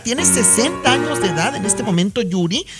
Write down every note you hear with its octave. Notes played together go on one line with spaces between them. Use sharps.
F#2
C#5
A#2
G#5
G3